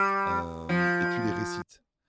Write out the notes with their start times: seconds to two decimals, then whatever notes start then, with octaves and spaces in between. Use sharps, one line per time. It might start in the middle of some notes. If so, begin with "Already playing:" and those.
Already playing: G3
0.69 F3